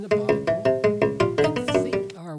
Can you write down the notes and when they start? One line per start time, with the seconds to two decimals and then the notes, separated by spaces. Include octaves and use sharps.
0.11 G#3
0.29 C#2
0.48 E3
0.65 C3
0.84 G#3
1.02 C#2
1.20 G3 F4
1.38 D3
1.44 D#4
1.56 B3
1.68 D4
1.75 F#2
1.93 G3